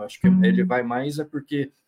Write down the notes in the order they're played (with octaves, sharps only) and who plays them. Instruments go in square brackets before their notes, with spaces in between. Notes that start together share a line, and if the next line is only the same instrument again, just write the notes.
[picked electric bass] F#3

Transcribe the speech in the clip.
Acho que ele vai mais é porque